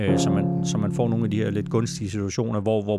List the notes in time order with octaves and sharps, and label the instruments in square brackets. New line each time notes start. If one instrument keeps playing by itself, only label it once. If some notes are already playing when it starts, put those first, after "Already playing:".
[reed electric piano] C#3 F3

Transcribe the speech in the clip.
øh, så, man, så man får nogle af de her lidt gunstige situationer, hvor, hvor